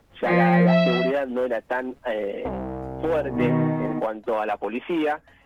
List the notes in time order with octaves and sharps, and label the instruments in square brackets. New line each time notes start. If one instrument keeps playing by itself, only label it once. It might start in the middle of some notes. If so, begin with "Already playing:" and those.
[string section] F3
E5
[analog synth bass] C2
[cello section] B2 D#3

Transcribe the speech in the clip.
ya la, seguridad no era tan eh, fuerte en cuanto a la policía